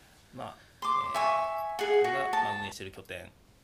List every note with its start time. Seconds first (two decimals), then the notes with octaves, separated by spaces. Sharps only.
0.82 C6 D6
1.14 E5 G#5 C#6
1.79 G#4 F#5
2.04 F#4
2.33 A5